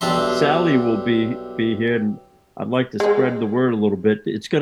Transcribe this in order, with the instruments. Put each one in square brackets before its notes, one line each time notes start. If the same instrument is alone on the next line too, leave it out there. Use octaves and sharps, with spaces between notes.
[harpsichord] B1 G3 D4 E5 C6
[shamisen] G#3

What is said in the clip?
Sally will be be here, and I'd like to spread the word a little bit. It's going